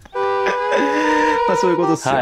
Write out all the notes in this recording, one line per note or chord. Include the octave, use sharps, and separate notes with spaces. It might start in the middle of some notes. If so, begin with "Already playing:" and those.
G4 B4
G#4
A#4
G4